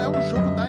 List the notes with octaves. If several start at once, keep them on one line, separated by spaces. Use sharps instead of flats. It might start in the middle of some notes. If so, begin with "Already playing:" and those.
Already playing: F#2 D3 G3 B3 D#5 E5
E5
F#2 D#5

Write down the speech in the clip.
é um jogo da